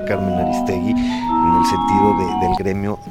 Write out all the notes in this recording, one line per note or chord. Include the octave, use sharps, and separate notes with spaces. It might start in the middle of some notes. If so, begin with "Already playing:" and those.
Already playing: G3 F#4 D#5
B3 F5
F#4 F#5
B3 G5
B3
B3
B3 A5
A#5
E4 A5
C#4 A#5
G#3 G#5
G#3 G#5
G#3
A#3 F#5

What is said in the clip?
Carmen Aristegui en el sentido de- del gremio